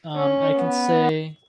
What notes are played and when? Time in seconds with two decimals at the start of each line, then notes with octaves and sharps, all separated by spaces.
0.16 C#4
0.57 B3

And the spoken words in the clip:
Um, I can say.